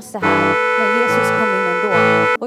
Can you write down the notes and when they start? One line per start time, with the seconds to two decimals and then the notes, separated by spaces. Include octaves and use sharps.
0.22 G2 E3 A4 B4
1.08 A2 E3
1.93 A2 E3